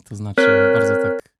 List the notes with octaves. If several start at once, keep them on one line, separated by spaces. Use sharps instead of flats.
C4 A#4 C#5 F6 F#6 B6